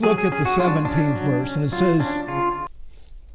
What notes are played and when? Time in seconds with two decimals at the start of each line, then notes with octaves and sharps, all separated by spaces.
0.03 F#3 G#4
0.18 G#4
0.32 C#4 G#4
0.45 F#4
0.59 F#3 F4
0.68 D4
0.85 C#4 D4
1.15 F#3
1.44 C#4
1.72 F#3 F4
2.00 C#4 D4
2.28 C#3 F4